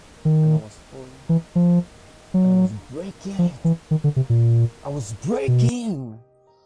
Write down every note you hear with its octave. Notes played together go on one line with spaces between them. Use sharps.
D#3
E3
F3
F#3
F3
E3
D#3
D3
C3
A#2
B2